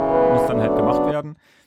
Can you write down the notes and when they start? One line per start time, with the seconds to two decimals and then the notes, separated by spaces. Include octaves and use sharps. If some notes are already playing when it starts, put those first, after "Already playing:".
Already playing: F#2 C#3 E3
0.09 B3 B4
0.49 C#3 F#3 A3 B3 D4 A4